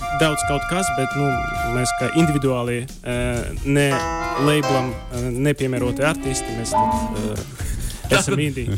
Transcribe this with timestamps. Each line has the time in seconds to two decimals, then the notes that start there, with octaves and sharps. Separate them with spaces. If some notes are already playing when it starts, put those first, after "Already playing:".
0.01 F5 D6
3.91 E3
4.20 F4 F5
4.34 B4 D#5 D6
4.63 D#4 E4 C5 G5
5.76 C#4
6.18 E4 F4 G4
6.72 A2 A#3 D#5 A5 B5